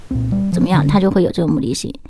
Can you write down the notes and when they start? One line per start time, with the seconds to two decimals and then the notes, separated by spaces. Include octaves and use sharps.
0.11 C2 A#2 C4
0.32 G3
0.53 F3
0.74 D3